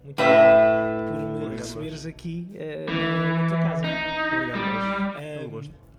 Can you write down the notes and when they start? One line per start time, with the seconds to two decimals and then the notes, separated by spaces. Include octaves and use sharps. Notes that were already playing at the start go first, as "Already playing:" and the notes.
0.18 A2 B4 E5
2.89 E3
3.84 D#4
4.55 G3